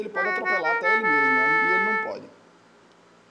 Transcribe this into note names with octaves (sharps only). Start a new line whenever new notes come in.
G4
F#4
F#4
A#4
A4
A4